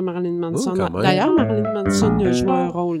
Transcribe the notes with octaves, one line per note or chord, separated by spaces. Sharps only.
D3
D#4
A2
E5
G2
A#1
B2
C4